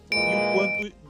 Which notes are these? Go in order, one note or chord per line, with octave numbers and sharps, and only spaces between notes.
A#2 E3 G#3 D7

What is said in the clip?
e o quanto